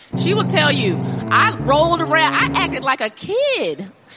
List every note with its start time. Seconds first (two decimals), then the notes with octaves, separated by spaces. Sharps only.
0.13 A1 C3 F#3
1.21 A2
1.59 C2 D3
1.97 C#3
2.40 D#2 C#3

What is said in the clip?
She will tell you, I rolled around, I acted like a kid.